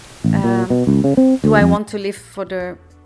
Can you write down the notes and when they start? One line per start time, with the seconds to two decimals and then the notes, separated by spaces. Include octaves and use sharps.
0.24 A1
0.44 A#2
0.70 B2
0.87 C#2
1.04 C#3
1.17 C4
1.44 D2
1.61 F2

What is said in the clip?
Um, do I want to live for the